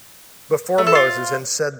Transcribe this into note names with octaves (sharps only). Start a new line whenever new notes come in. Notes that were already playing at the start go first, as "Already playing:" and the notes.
A3
A4
F4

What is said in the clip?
before Moses and said